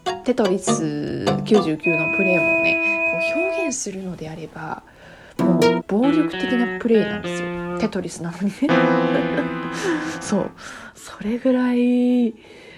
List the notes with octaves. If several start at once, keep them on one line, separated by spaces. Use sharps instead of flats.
F#4 F5 G#5 A#5
C#5 G5 B5
D2 A#3 D5 D#5
G2 D3 C5 E5 F#5 G5
B3 F4 G4
E4 D#7
E2 F3 B3 E4
A#4
E3
F#3
G#3
F3
E3 F3 B3 C4